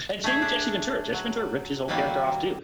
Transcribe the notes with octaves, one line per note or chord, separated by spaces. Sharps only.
A3 C#4 G#4 E5
D4
F#3
D#3 F#3 G3 A#3 C4 F4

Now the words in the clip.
And same with Jesse Ventura. Jesse Ventura ripped his whole character off too.